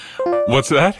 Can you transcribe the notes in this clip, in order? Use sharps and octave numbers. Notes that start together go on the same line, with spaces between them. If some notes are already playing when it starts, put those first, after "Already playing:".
C5
F4
D5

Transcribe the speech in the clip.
What's that?